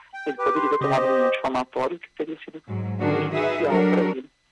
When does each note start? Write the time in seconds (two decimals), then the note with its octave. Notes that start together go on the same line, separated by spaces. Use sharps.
0.14 G5
0.38 G4 B4 D6
0.56 C6
0.81 C#3 G4 D#5
0.98 C5
2.67 G#2 F#3
3.00 D3 D#3 D4 F#4 G#4
3.34 D#4 F#4 G#4 B4 E5
3.68 F#3 G3 D4 F#4 A4 A#4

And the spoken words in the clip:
ele poderia ter tomado um anti-inflamatório que teria sido prejudicial para ele.